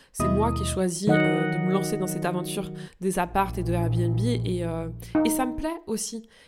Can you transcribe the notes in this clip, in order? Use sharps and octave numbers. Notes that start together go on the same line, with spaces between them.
D#2 B2 G#3 E4 D#5 D#6
D#3 F#3 D#4 D#5 F#5
A#1
D#4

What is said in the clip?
C'est moi qui ai choisi euh, de me lancer dans cette aventure des appartes et de Airbnb et, et ça me plaît aussi.